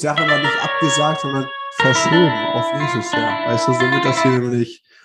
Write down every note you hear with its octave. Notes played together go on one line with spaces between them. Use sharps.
E5
D5
A#4
C#5
A#4
E4
D4
E4
F4
D4
E4
F4
F4
E4
E4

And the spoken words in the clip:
sage immer nicht abgesagt, sondern verschoben auf nächstes Jahr. Weißt du, so wird das hier nämlich,